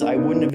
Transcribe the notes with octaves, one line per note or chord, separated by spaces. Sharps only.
A#3 D4
B3 D#4
B3 D#4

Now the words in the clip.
I wouldn't have